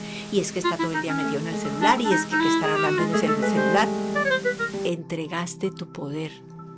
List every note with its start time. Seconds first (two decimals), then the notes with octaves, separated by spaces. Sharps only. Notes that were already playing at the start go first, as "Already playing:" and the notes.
Already playing: G#3
0.64 F4
0.79 E4
0.94 D#4
1.08 C#4
1.24 A3
1.52 G#3
1.81 D4
2.05 D4
2.11 D#4
2.32 D#4
2.40 E4
2.64 G#4
2.75 G4
2.86 F#4
2.98 G#3 F4
3.13 A3 G#4
3.27 G#3 A4
3.42 G#3 B4
3.57 G3 C5
4.15 D5
4.25 C#5
4.30 C5
4.45 B4
4.59 A#4
4.73 G3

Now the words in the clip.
Y es que está todo el día metido en el celular y es que que estar hablando en ese celular. Entregaste tu poder.